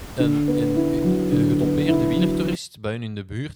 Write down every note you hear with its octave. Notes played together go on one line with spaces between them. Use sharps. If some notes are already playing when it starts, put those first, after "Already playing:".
D3
B3
E4
F#3
D3
B3
E4
F#3